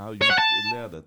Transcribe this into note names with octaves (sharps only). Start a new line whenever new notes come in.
C#5
F#5
A5